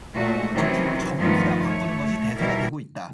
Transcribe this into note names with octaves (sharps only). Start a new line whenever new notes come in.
A#2 A3 F#4
C3 D#3 E3 F#3 C4 C#4
G2 D#3 F3 A3 B3
A3 C#5
B2 D#3 E3 G3 E4 A#4